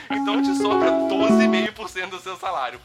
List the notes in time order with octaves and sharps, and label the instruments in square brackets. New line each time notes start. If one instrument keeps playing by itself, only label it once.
[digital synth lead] C#4
C#4
[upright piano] G#4
F#4
E4
E4
[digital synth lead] A3 [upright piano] F#4